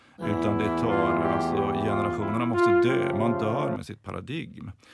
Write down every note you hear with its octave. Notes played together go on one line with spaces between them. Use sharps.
E2 E3 A3 E4
F4
G4
G4
F4
E4
F4
C#3 F3 A3 G4
F4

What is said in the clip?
Utan det tar, alltså generationerna måste dö. Man dör med sitt paradigm.